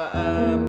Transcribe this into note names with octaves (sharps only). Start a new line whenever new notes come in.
E2
A#3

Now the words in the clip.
em,